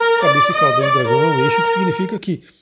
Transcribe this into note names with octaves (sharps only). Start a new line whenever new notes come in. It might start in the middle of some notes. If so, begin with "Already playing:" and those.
Already playing: A#4
D5
D#5
D5
A#4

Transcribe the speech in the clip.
cabeça e cauda do dragão é um eixo que significa que